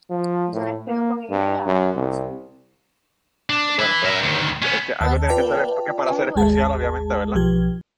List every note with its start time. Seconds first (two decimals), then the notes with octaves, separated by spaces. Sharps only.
0.10 F3
0.53 A2
0.88 A#3
1.31 G2
1.66 F#2
1.96 C2
3.50 D4
3.79 E4 B4
4.05 A#4 E5
4.23 D2 D#3
4.62 B3 C#4
5.01 D#2 A5 E6
5.28 F4 B4 D5 F5 G5 A5
6.36 G#1 D#2 G#3 G#4 A5
7.35 B1 F3 G4 G#6